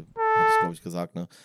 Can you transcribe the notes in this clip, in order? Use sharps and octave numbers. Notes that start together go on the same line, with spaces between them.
A4